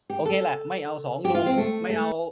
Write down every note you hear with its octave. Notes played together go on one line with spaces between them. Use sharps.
G4
A4
G4
F4
C4
A3
A3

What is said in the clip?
โอเคแหละ ไม่เอาสองลุงไม่เอา